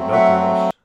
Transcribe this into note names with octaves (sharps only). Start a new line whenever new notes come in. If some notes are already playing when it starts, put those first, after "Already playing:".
Already playing: F#3 A3 C4
E5 F#5